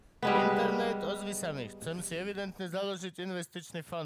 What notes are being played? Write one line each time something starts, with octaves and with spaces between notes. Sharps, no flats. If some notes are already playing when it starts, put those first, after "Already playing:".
G3 G#3 B3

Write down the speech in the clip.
internet, ozvi sa mi. Chcem si evidentne založiť investičný fond.